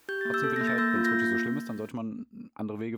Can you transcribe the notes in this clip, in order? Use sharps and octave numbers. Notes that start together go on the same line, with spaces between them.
G4 G6
A#3 A6
E6 G6
A4
A#3 A#6
A6
A#3 E6 G6
F4
G6 A#6
A#3